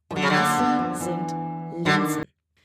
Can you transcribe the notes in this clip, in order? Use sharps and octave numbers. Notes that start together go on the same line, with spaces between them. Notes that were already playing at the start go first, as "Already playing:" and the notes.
F3
D3 F#3
C#3
D3
A#3
B3
F3
E3
D3 D#3